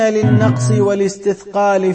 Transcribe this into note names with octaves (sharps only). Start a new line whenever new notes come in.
B2
A#2
C3
B2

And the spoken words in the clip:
للنقص والاستثقال